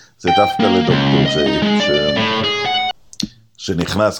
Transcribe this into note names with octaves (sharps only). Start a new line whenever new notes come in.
G5
A#3
C#2
D#5
D#4
G#3
D5
A2
G#4
F#5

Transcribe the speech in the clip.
זה דווקא לדוקטור ג'יי, ש... שנכנס